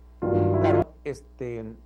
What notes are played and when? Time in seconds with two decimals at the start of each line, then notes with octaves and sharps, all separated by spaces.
0.22 G2 D#3 F#3 F4
0.54 E4
0.65 F4